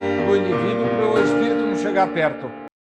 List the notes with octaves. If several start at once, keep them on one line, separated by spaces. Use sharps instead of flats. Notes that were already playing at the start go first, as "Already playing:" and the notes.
Already playing: G2 G3 A#3
G2 G3 A#3
C2 A#2 A#3 D6
C2 A#2 A#3
D2 D3 A#3 F6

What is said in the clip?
do indivíduo para o espírito não chegar perto.